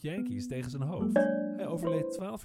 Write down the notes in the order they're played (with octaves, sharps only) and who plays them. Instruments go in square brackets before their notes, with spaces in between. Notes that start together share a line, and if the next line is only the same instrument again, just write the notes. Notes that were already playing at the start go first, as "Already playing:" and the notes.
[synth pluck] B3
F#3 G#3 A#3
[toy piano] D4 C#5 D5
[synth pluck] E4 B4 C5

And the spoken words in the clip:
Yankees tegen zijn hoofd. Hij overleed 12